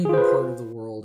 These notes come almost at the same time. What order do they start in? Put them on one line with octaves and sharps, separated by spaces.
G#4 F4 C5 B4